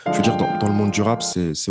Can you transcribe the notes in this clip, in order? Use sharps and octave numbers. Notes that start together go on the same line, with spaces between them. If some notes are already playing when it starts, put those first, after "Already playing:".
D3 F3 G#3 F5
G5
G5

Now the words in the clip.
Je veux dire, dans, le monde du rap, c'est